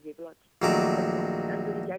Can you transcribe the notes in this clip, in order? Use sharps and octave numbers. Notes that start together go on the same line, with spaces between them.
A#1 D#3 F#3 A3 D6